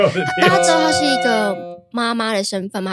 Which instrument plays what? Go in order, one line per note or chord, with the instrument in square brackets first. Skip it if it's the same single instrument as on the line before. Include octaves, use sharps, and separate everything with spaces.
[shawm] F#5
[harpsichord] F3